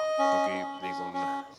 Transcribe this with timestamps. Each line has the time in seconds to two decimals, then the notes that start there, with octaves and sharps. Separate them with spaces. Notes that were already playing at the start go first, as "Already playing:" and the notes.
Already playing: D#5
0.19 C#4
0.50 C#4
0.82 C#4
1.13 C#4